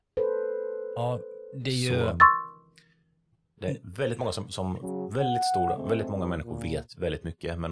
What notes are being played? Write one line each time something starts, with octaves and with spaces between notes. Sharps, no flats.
A4 B4 C5
C6 C#6 E6 A6
C#3 F#3
F#5
G2 G#3 A3 C4
E3 G3 C4
A#2